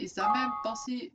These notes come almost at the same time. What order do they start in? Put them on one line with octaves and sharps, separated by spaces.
D#6 G#5 F#5 C#6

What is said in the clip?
Is dat mijn passie?